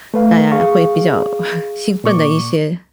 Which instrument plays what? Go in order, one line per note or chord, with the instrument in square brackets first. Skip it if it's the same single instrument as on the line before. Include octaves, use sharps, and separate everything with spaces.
[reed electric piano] A3 B4 F5
G#4 F5 C#6
A#2 C#6 D6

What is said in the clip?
大家会比较兴奋的一些？